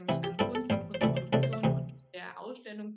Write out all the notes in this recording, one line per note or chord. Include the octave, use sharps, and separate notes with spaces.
C2 C3 E3 E4
G4
G2 G3 C4 E4 A4
A4
A1 G2 G3 C5
C5
D2 C3 E3 A3 E4 D5
C5
C2 C3 A3 D4 A4
C5
E5
D2 C3 E3